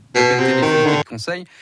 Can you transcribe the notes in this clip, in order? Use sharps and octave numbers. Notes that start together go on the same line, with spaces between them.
B2
C3
D#3
D3